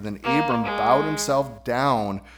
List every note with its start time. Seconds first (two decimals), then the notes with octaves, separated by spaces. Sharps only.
0.24 A#3
0.64 G#3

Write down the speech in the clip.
Then Abram bowed himself down